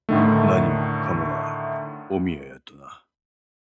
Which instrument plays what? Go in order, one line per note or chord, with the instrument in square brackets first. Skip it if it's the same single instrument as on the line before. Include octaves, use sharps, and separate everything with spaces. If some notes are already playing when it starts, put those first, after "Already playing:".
[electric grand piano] A2 D3 D#3 A3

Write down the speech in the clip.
何もかもがお宮やったな。